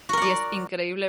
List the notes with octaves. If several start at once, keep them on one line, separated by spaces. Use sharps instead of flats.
F#4 A#4 D5 F#5